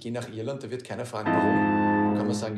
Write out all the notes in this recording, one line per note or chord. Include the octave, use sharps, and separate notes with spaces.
F2 G#2 E4 D#5 A5